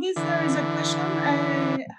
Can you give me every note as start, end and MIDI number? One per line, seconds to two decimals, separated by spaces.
0.16 1.76 50
0.16 1.76 52